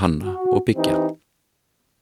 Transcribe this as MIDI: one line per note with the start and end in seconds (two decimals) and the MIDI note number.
0.24 0.59 66
0.75 1.07 52
0.75 1.07 60
0.75 1.07 63
0.75 1.07 67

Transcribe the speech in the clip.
hanna og byggja.